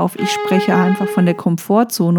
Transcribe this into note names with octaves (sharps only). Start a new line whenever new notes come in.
G#4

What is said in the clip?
auf. Ich spreche einfach von der Komfortzone